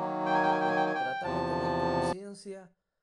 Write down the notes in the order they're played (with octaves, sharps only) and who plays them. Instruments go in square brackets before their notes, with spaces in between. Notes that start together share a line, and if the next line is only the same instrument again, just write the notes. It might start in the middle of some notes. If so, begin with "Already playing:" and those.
Already playing: [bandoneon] D#3 F#3 A#3
G5
G#5
G5
G#5
G5
G#5
G5
G#5
G5
E2 C3 F3 A5